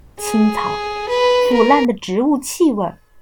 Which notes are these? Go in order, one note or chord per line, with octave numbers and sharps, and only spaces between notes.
G#4
B4
A#4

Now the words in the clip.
青草、腐烂的植物气味，